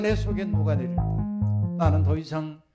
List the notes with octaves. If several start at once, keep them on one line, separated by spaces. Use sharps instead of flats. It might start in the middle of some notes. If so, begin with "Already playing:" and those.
G#1
G#3
G#2
F3
G#1
G#3
G#2
F3
F#2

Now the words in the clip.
내 속에 녹아내릴 때 나는 더 이상